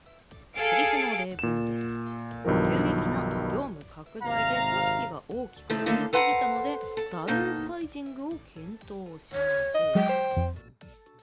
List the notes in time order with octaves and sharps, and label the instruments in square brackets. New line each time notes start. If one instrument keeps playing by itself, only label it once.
[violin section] G#4 A4 F5 D7
[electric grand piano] A#2 E7
B1 G2 D#3 F3 A#4
[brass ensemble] G#1 C3 F5 A#5
[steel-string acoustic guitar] F2 A2 D#3 A3 A4
D#2 D3 A3 A#3 A4 D#5
A4 B4 C5 F#5 G#5 A#5
A4
B2 A#3 D#4 A4
[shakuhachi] C#5
[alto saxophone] D#5
[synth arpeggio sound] F#3 G#3 [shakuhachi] G5
[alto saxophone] C5
[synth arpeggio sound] F2